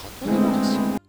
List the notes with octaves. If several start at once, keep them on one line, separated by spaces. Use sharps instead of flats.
D3 E3 G#3 A3 B3 C4